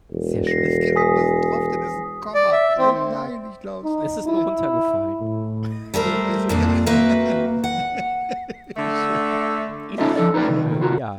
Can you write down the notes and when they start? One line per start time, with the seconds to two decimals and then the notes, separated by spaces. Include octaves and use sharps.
0.12 E1
0.47 A#6 C7
0.96 G#5 D#6 B6
2.35 D5
2.52 E5
2.78 C4
3.84 D#4
4.26 E4
5.20 A2
5.94 G3 A3 A#4 C5
6.49 F2 A#2 A#3 C4 D4
6.86 A#3 C4 F#4 B4 E5
7.64 F#5
8.77 D3 A3
9.98 C#4 D#4 F4 A4 D#5 E5
10.16 F3 A4 D5
10.34 D#4 B4 C#5 D5 G5
10.47 C2 D#3
10.80 C2 F4 F#4 A#4